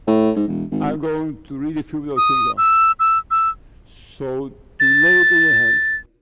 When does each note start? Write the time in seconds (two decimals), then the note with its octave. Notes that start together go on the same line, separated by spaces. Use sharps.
0.07 A2
0.36 G#2
0.47 E1
0.71 G#1
2.17 D#6
2.58 E6
3.00 E6
3.31 E6
4.80 A6